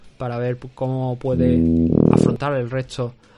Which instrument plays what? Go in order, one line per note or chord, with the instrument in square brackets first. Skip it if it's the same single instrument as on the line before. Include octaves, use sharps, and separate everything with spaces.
[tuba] E2
D#1